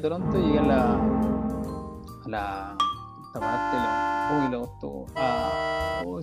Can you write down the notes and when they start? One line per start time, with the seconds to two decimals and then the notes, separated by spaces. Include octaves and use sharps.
0.19 C2 F2 D#3 G#3 A3 C4
2.80 D6
3.41 D4 F4
5.16 D#3 E5 B5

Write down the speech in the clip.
Toronto, llegué a la, a la, esta parte, lo, oh, y lo, a, oh,